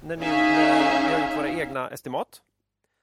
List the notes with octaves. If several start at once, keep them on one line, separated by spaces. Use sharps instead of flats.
C#4 D#4 G#4 E5 F5